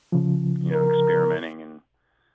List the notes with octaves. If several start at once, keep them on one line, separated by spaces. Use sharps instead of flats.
C#3 F3
A#4